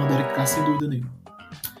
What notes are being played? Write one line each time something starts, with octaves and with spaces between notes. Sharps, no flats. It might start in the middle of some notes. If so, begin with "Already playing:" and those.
Already playing: G3 B3 E4 A#4 C#5
G#5
A#5
B5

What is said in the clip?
ao Derek Carr, sem dúvida nenhuma.